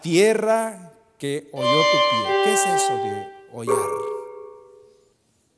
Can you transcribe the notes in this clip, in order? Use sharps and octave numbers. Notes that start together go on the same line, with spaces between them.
D5 C6
G4
G4 G#4 B4 A#5